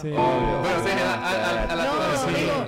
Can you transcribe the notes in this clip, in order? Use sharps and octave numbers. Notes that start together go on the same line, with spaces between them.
B3 F4 G5 A5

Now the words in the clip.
Sí. Obvio. Bueno, obvio. sí, a- a- a- a la No,